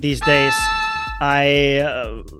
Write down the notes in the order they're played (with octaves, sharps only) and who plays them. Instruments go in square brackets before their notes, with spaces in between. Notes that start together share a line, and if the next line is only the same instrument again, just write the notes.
[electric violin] A5 E6